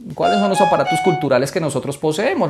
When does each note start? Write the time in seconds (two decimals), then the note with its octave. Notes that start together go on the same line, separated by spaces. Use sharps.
0.24 F5
0.55 G#5
0.86 F#5